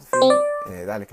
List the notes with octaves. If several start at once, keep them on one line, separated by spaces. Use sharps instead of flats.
C5
C4
D5